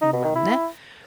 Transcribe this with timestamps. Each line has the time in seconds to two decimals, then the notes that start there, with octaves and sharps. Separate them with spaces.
0.01 D#4
0.13 B2
0.24 D#3
0.36 E4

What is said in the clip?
bilmem ne.